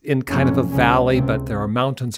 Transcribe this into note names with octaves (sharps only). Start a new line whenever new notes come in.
F#1 F2 C3 C#4
C#2 C#3 C#4
C#2 C3 C4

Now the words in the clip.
in kind of a valley, but there are mountains